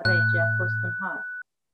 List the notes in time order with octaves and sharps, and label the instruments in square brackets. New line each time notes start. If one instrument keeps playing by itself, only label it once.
[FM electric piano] A2 [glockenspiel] F#6